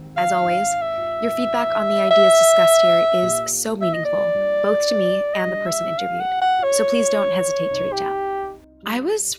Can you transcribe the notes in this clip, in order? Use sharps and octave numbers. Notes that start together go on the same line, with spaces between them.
F5
E5
E5
E5
D#5
D5
D#5
E5
F5
F#5
F#5
C#5
G4